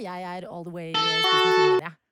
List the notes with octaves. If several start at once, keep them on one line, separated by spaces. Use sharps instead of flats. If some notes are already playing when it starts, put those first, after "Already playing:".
A4
F#4